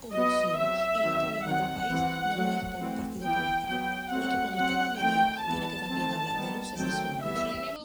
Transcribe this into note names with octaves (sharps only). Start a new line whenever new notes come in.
F#3 B3 D#5
F#3 C4 E5
D#3 F#3 C4
D#3 F#3 C4 F#5
E3 G3 C4
F#3 A3 C4
E3 A3 C4
E3 B3 G5
F#3 B3 G5
F#3 A3 C4 F#5
F#3 C4 F#5
D#3 A3 C4 G5
E3 B3 A5
D#3 A3 C4
D#3 G3 B3
D#3 F#3 A3 C4 G5
E3 G3 B3 E5